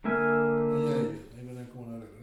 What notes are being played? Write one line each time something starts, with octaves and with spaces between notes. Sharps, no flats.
D3 A#3 E5 G#5 F6